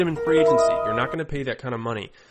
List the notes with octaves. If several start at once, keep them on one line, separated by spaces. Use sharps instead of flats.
A#4
A#4
E5
E4
D#5